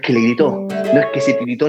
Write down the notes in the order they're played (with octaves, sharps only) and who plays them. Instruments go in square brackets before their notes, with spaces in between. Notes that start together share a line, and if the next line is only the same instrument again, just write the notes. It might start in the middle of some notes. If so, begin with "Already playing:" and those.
[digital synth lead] C#6
G3
[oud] D3 A3 D4
E4 G#4 A4
[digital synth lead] C#5